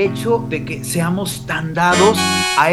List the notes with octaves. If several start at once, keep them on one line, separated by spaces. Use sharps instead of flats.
A2 C3
F#2 E3 A3 D#4 D#5
F#4 G#5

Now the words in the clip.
hecho de que seamos tan dados a